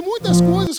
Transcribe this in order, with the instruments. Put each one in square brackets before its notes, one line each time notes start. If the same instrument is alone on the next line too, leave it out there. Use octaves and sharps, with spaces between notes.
[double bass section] A#1 A#2 F3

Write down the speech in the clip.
muitas coisas,